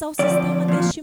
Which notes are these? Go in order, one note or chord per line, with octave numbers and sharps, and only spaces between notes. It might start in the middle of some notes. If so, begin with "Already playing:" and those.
F2 D3 F3 D5
A#2 F3